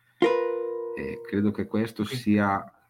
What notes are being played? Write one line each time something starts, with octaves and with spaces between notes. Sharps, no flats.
F4 A#4 B4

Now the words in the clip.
E credo che questo sia